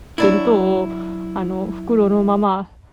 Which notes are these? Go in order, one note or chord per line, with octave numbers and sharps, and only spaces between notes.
F#3 D4 E4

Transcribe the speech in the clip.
弁当をあの袋のまま